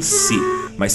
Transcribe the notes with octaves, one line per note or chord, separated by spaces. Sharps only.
G#4
G4
F4
F#4